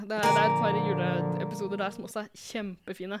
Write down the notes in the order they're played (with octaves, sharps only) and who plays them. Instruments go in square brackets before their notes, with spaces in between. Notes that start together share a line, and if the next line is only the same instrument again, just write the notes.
[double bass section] A#2 D3 F3 [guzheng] A#3 G#5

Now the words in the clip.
Det er, det er et par juleepisoder der som også er kjempefine.